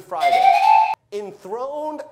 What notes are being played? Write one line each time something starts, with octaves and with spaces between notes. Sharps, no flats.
F5
F#5
G5
G#5
A5